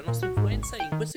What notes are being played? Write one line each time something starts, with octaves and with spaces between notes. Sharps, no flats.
A#2
F#4
G#2
G#1
C#6
G5
D#3